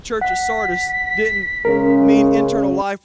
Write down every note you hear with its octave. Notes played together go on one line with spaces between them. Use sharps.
F#5 B6
C#3 G#3 C#4 A#4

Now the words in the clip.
church at Sardis didn't mean internal life